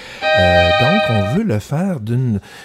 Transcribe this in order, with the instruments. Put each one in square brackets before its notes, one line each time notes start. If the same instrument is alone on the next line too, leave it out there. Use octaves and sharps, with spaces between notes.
[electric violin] D#5 G5